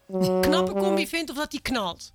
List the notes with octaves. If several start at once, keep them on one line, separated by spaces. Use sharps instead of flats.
F#3
G3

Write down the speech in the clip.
knappe combi vindt of dat die knalt.